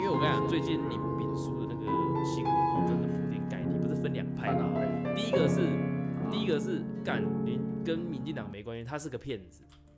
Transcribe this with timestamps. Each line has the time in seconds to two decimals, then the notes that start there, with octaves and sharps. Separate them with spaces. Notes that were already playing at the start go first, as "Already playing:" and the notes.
Already playing: F1 E2 C#3 E3 A#5 C6
0.13 F1 E2 C#3 E3 C6
1.00 F1 E2 C#3 E3
1.87 F1 E2 C#3 E3 B5
2.15 A5
2.45 G#5
2.73 G1 F2 C#3
3.60 G1 F2 C#3
4.47 G1 F2 C#3 F5
4.76 E5
5.05 D5
5.33 G1 F2 C#3 C#5
6.20 E2 C#3 F#3 A3
7.07 E2 C#3 F#3 A3